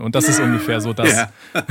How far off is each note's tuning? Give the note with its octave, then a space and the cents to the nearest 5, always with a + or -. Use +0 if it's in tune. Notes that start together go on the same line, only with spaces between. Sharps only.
D#4 -20